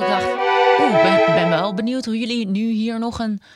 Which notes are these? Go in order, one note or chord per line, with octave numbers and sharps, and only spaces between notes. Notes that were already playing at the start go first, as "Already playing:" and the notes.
Already playing: B3 F#4 C#5
G4 B4 F#5 A5
E4 A4 E5 G5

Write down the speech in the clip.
ik dacht, oeh, ik ben, ben wel benieuwd hoe jullie nu hier nog een